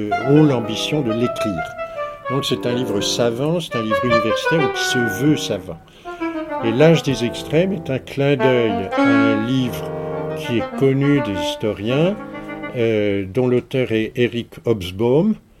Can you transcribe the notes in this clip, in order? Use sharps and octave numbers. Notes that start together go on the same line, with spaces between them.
F5
G2 E3 E5
B4
A4
D#5
D#5
D5
D#5
E5
E5
F5
E5
D5
C#5
G2 D3 F3
B4
C5
D5
C#5
D5
C5
B4
G4
F#4
F#2 D#3
F4
E4
D#4
D4
C4
C#4
C4
B3
A3
F2 C3 E3
A3
A#3
C4
C#4
F2 C3 D#3
C#4
D4
D#4
D4
C4
A#3
C#4
D4
D4
G#2 D#3 C#4
C4
C#4
D4
D4
D4